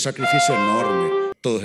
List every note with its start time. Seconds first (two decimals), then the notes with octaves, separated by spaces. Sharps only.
0.21 F5
0.52 C5
0.82 G4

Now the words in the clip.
sacrificio enorme todos